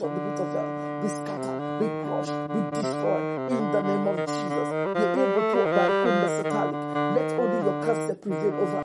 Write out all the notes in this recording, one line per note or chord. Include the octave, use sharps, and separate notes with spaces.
D3
C3
D3
D#3
D3
D3
D3
D3
C3
D3
D#3
C3
C3
D3
D3
D#3
D#3
D3
D3
D#3
G3
F3
G3
A3
G3
D#3
F3
G3
F3
D#3
D#3
D3
D3
D3
D#3
F3
D3
D#3
D#3
D3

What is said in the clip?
of the pit of hell be scattered, be crushed, be destroyed in the name of Jesus. You're able to barikunda satanic. Let only your cancer prevail over